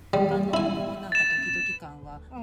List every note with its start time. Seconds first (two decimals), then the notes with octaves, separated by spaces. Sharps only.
0.13 G3
0.54 E4 G#5
1.12 A6 E7